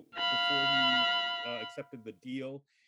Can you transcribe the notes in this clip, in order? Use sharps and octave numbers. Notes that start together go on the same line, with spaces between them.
F5 B5